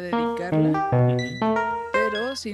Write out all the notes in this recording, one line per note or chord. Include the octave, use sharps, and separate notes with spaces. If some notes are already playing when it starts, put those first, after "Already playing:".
A#3
D#3
G4
B2
B6
A3
A#4
C5
G#6